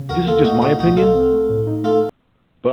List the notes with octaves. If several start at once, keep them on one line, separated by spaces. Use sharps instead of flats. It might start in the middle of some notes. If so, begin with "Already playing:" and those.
Already playing: C#3
D#2 F#4 A#4
A#3 F4 A4
A3 D#4 F#4
A#2 D#4 F#4
C2 D#4 F#4
C2 F4 A4
C4
A3
A2
D#4
A3 F4 A4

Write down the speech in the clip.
this is just my opinion. But